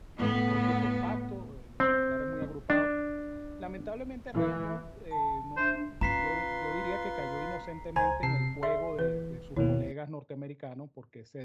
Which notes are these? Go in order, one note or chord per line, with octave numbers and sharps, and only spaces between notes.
A2 B3
C4
D4
E3
A5
D4 C5 E5
C#4 F4 B4 A#5 C6 B6 C7
C#2 C5 G#5 A#5
C3 A5 C7
G#4 D5 E5 C6
E3 B4
D#2 B2 A#3 E4 C#5